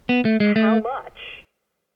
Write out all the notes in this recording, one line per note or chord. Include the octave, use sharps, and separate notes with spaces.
B3
A3
G#3
A3